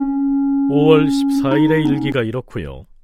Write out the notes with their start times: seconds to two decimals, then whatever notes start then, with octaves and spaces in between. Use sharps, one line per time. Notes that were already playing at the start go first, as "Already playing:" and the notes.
Already playing: C#4
1.51 D#4
1.85 B3
1.91 C#4